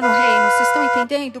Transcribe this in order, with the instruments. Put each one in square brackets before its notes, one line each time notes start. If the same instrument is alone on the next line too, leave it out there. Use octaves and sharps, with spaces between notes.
[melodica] B4 F5